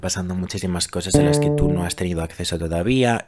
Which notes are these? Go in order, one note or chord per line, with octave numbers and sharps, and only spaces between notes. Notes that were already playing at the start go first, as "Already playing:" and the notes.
D3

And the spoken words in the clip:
pasando muchísimas cosas a las que tú no has tenido acceso todavía.